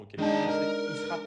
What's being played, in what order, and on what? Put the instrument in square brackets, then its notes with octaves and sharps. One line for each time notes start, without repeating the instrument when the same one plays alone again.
[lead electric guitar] D#3 A5 [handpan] G#3 D4 D#4
[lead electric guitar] A#4